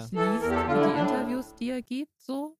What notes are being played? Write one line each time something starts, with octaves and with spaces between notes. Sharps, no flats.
E3 A4
E2 A#4
G4
A4
D3 F4
E4
A2 D4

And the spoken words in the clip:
sich liest, wie die Interviews, die er gibt, so.